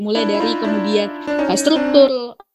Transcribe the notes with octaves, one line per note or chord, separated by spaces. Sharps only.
D4 E4
E4
D#4 F4
D4 E4
D4
C#4 D#4
C4 D4